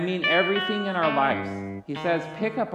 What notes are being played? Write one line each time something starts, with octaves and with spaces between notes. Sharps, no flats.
D5
F#4
A3
G2
D#3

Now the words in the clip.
mean everything in our lives he says, pick up